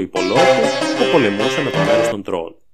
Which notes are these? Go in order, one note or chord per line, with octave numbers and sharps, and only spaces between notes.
E4
B2
C#4
D#4
C3
C3
D#2
A2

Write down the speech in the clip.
Υπολόχου, που πολεμούσε με το μέρος των Τρόων.